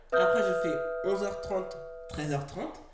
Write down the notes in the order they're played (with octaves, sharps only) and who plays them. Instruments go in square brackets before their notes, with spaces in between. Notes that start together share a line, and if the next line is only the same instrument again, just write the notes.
[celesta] B4 E5 D#6 F6 G6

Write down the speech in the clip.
Après, je fais 11h30, 13h30.